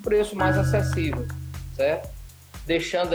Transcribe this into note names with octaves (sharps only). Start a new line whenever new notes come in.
E2 C3 D#4 F#6 G#6